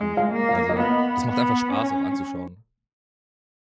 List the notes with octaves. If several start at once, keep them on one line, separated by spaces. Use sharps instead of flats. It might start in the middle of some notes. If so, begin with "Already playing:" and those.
Already playing: G#3
F5
A#3
F5
D#5
B3 F5
B3
C#4